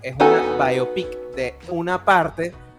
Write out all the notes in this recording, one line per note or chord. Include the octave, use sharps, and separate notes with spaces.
B3 D#4 F#4 A4 G#5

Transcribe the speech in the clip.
es una biopic de una parte